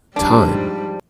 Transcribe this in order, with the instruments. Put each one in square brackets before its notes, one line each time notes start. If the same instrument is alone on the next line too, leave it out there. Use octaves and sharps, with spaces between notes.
[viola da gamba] G#2 F3 G3 [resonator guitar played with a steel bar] D4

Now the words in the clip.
time